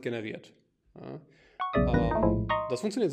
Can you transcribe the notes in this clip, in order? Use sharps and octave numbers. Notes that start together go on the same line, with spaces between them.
F#5 C#6
B1 E2 C#3 D5 E5 D#6
A1 E2 G2 D#3 B4 A#6
A3 D#4
A#1 A2 F3 G#3 E4
D#5 A#5 C6 C#6 D#6